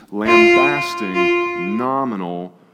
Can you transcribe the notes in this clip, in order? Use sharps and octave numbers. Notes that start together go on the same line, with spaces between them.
F4
F4